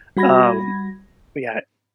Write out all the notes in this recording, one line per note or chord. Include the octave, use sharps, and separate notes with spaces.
G3 F#4 B5 G#6 A#6